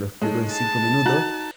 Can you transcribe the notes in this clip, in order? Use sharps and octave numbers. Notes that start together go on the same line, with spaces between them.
G#3 D#4 A4 C#5
A5
D#4 F#4 F#5 A#5 F#6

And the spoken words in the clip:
lo explico en cinco minutos,